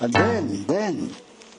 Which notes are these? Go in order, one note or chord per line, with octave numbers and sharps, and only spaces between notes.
G2 F#3 A3 A4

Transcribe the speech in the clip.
And then, then,